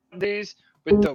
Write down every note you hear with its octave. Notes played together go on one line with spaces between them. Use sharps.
G#3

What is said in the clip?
these, with the